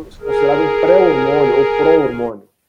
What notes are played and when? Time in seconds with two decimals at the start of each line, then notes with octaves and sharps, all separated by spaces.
0.21 G#4 A#4